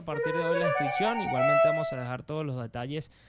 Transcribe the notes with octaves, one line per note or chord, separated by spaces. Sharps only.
A#4
B4
B4
B4
C#5
D5
F#5
G5
F#5
A#5
G5
F#5
E5